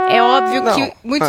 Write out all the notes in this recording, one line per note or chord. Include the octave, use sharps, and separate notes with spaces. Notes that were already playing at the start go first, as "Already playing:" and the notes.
Already playing: F#4